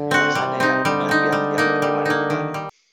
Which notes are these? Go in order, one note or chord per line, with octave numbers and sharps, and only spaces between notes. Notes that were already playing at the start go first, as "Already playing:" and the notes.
Already playing: D3
C4 F#4
C3 G3
C4 D#4
D3 G3
C4 D#4
G3
A#3 D#4
G3
A#3 D#4
D#3
G3